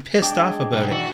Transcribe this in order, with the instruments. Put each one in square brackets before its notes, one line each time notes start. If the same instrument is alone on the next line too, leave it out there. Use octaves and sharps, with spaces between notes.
[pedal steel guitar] G#3 D6 [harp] D4 G5
[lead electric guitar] B1 [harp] D4
[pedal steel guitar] E3 D5 [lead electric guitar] F#4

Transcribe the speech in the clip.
pissed off about it.